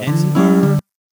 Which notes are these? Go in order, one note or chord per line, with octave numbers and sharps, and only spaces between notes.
D3
F#3 C#4 E4
D3